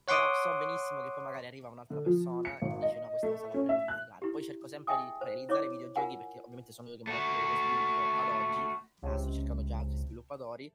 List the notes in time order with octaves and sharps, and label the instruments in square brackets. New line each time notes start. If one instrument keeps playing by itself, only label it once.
[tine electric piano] C#5 F#5 C6 D6 D#6
[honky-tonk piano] D3
F3
C#7
G#1
D#5
A3
C#4
E5
F#6
[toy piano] E4 G4
G#4 D#5 E5 G5 G#5 D#6
C5
E4 C#5 D#5 D6
F4 A#4 F#5 G#5
[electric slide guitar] A3 F#4
[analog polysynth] C#2 C3